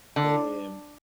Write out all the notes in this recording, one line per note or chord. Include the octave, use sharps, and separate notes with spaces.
D3